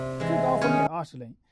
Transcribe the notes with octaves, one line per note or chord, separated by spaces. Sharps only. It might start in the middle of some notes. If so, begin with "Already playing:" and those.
Already playing: C3 D5
E3 G#3
D#3 C#4 C#5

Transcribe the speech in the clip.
最高峰也二十人。